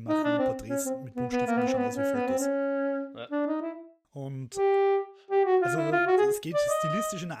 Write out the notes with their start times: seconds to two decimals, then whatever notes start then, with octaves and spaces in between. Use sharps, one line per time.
0.09 D#4
0.24 D4
0.39 C4
0.69 C#4
0.86 C4
1.16 B3
1.32 B3
1.47 A#3
1.58 B3
1.68 C4
1.77 B3
1.93 C#4
2.15 B3
2.28 C4
2.39 C#4
3.31 D4
3.47 D#4
3.61 E4
4.54 G4
5.31 G4
5.45 F#4
5.61 F4
5.76 E4
5.92 F4
6.07 F#4
6.17 G#4
6.54 D5
6.69 D#5